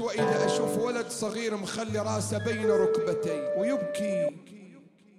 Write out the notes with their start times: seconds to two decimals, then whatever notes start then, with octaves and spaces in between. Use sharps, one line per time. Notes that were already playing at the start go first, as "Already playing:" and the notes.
0.18 D3 G3 B3 C4
1.88 G#2
2.39 G#6
2.63 A4
3.29 D5